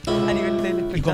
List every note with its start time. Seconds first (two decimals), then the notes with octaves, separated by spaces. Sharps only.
0.07 C#2 E4